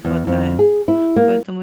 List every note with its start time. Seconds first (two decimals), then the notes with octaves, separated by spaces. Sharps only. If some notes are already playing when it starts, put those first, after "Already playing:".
0.05 E2
0.27 F2
0.59 G#4
0.88 E4
1.16 A#3